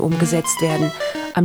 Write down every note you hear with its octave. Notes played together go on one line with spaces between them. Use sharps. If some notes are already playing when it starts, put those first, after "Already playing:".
E3
A#3
C6
B5
F#4
E5
D5
D#4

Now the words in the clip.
umgesetzt werden. Am